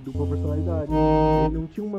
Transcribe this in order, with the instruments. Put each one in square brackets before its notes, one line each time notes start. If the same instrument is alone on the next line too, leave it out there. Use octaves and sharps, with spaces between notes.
[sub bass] F2
[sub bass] A1 [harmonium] D#3 D#4